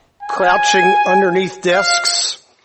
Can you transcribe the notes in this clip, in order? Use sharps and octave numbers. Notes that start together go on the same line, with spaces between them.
G#5
F5